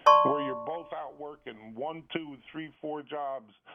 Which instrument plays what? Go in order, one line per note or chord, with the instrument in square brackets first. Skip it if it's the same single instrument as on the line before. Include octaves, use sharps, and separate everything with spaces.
[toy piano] D5 A5 C6 C#6